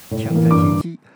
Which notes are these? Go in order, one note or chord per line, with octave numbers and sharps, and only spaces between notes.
A2
E3
A#3
G2 D6